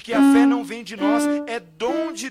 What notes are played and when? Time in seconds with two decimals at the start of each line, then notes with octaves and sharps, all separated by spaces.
0.12 C#4
1.00 D4
1.88 E4